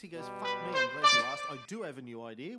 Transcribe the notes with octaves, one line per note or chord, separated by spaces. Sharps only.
B2 G3
B4
C5
D5